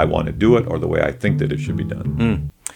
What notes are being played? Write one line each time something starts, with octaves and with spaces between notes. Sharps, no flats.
D1 A#1 D#2
D#3
B2 D4
D3 B3
F#1 G#2 B2 E3
D2 C3 A3